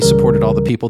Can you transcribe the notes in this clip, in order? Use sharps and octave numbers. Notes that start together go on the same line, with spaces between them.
C#2 C#3 E3 G3 A#4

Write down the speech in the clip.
supported all the people